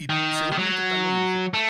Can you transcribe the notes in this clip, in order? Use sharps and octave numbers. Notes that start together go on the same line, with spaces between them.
D#3
D#3
F#3
A3